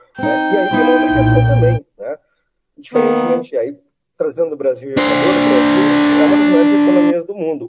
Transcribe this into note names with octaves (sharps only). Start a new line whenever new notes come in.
C4 D#4 G5
B3 D#4 E4 C5
B1 A#2
D#3 A#3 B3
D4 C5